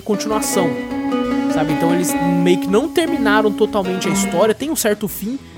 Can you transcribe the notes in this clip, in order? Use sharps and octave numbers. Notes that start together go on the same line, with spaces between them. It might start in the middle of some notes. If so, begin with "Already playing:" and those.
D4
C#4
C#4
B3
C#4
B3
C#4
D4
C#4
D4
C#4
C#4
A#3
G3
A#3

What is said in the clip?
continuação. Sabe? Então eles meio que não terminaram totalmente a história, tem um certo fim,